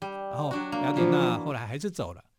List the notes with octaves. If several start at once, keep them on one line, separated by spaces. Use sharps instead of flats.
G3
F#3 D4 F#4
A#3
E3 F3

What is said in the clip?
然后雅典娜后来还是走了。